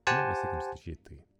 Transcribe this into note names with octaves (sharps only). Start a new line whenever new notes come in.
G4 C5 F#5 G#5 A5